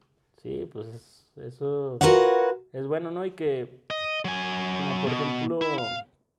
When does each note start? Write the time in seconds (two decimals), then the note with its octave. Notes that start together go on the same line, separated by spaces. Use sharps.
2.01 F4 F#4 A#4 B4 C#5 F#5
3.91 D#5
4.25 F#3 G#5
5.07 B2
5.61 E4
5.78 F5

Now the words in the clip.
Sí, pues es- eso es bueno, ¿no? Y que, como por ejemplo,